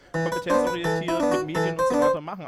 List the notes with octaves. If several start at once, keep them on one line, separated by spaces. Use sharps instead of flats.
E3
B4
B3 D4 C5
B4
E3 A4
E4
B3 D4
F#4
E3 A4
C5
B3 D4
C5